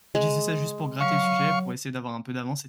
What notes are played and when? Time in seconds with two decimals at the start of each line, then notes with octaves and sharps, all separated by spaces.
0.15 G#3
1.00 F#3 C#5 F5 C#6